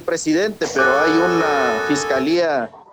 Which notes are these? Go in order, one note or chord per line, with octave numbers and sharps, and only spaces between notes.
F#2 B3 F#4 A4 G#5 D6 F#6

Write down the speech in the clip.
presidente, pero hay una fiscalía